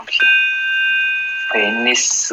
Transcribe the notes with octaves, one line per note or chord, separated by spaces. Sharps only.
G6 D#7 F7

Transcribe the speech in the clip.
юм билээ. Энэс